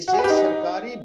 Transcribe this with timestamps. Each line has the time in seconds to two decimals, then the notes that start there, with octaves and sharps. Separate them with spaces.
0.08 F#4
0.13 G#4
0.19 B4
0.24 G4
0.30 D#4